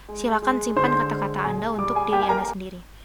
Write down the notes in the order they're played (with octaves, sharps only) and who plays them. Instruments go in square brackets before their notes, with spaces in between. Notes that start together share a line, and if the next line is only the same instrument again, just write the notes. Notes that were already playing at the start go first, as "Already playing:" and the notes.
[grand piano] G#3
G#3
D3 C5 C6
G#3
A#2 G#4 G#5
G3 D5 D6
G#4 G#5
A#3 G4 G5
G#5
A#4 A#5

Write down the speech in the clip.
Silakan simpan kata-kata Anda untuk diri Anda sendiri.